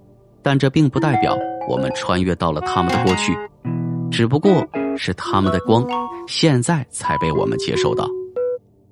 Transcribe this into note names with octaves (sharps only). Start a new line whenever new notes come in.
E4
F#5
C5
C#5
G#5
C5
A5
F#4
A#2 C4
G#3 A#5
B2 E3
D#4 E4 F#4
C#4 G#4 A#4 E5 G#5
F4
B4 E5 C#6 E6
B3
F#5 A#5 C#6
F4
B5
G4
F#4
B4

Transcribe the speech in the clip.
但这并不代表。我们穿越到了他们的过去，只不过是他们的光现在才被我们接收到。